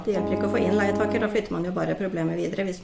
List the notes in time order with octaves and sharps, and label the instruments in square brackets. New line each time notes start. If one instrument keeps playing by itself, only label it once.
[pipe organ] G2 G3 C#4 E4 [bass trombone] G#3